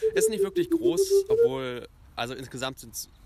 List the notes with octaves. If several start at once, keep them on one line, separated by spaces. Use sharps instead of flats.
A4
G4
A4
G4
F4
E4
F4
G4
G4
A4
A#4